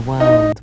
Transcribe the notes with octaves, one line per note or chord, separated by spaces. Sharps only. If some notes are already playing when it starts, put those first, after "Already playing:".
D#4 D#5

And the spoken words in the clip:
world